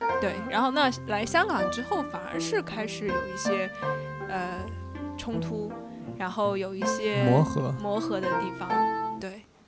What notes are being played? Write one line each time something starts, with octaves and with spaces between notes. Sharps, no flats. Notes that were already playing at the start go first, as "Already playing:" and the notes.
A#4
F2 C5
C4
C3
G3
E2 D5
D4
E3
G3
D2 C5
A#3 D5
D3 C5
G3
F2
D4
E3
A#3
A#2
A#2
A3 C5
C4
C3
E4
C5
F3 A#4
A3 A4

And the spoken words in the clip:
对，嗯。然后那来香港之后反而是开始有一些呃冲突，然后有一些磨合。磨合的地方，对。